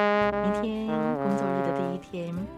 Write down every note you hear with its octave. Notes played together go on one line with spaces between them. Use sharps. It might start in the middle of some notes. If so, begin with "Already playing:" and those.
Already playing: G#3
G#3
D#3
C#3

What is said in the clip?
明天工作日的第一天，